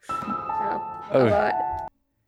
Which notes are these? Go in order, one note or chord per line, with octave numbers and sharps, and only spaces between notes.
E6
D#6
E6
A5
E5
F#5
G#5
A5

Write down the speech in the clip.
Ja, Äh. aber.